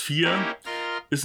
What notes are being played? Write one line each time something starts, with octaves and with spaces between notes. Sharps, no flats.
A#3 C#4 D#4 E4 G4 A#4
F4 A#4 D#5 C6 F6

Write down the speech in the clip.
4 ist